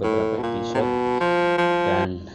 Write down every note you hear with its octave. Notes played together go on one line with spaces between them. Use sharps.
A2
B2
A#2
C3
B2
F3
F3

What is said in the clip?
beberapa episode dan